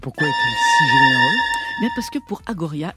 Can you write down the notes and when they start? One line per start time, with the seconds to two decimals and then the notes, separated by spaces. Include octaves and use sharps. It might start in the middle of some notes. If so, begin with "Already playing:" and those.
0.20 A#5 A6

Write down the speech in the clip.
pourquoi est-il si généreux? Mais parce que pour Agoria,